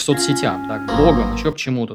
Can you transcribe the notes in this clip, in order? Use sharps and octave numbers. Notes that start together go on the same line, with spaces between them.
C#4 F4 G#6 A#6
G#1 F3 F#3 A#3 B4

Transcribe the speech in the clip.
соцсетям, да, к блогам, еще к чему-то.